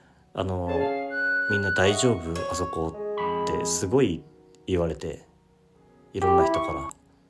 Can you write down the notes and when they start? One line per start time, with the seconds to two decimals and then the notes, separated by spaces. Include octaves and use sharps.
0.66 C#4 G#4 A5
0.79 F5
1.10 F#6
1.83 D#5 E5 F#5 C#6
2.35 C#5
2.94 G#3
3.17 F2 B5
6.22 G4
6.39 E4
6.55 C#6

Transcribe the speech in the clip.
あのみんな大丈夫？あそこってすごい言われていろんな人から。